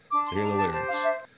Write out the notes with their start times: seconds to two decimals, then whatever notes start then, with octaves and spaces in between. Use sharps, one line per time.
0.11 D4 D6
0.27 C6
0.32 D4
0.42 A#5
0.52 G4
0.58 A5
0.73 C5 A5
0.88 F5
0.93 D4
1.03 E5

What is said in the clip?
So here are the lyrics: